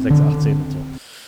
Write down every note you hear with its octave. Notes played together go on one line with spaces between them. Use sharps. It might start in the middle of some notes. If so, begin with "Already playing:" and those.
Already playing: C4
D3